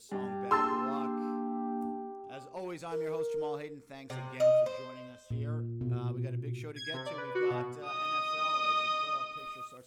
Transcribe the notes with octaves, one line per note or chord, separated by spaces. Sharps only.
G2 G4
A#3 D4 G#4 A5 C6 E6
A#4
C3
D#5
C5
A#2
B2
G#6
C3
D5
B4
F#4
B2
D#5 D#6